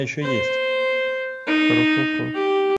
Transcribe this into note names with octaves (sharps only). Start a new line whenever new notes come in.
C5
D#4
G4